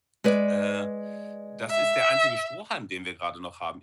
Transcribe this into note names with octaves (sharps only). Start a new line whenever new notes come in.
G#3 B4 D5
E5